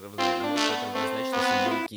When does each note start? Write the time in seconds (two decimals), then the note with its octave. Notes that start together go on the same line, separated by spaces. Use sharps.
0.18 C4 F4
0.44 D4
0.56 A3
0.69 B3
0.94 A3 C4
1.32 B3
1.65 F4
1.71 E4